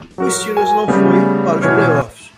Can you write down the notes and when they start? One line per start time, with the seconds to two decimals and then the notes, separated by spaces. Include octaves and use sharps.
0.18 F#3 F#4 A#4
0.57 G#5
0.88 C#3 G3 A3 B3
1.62 B2 E3 C#5 F6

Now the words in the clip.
o Steelers não foi para os playoffs.